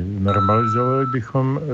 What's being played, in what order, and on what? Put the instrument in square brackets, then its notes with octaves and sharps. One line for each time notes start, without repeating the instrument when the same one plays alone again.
[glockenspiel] E6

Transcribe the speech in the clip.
Normalizovali bychom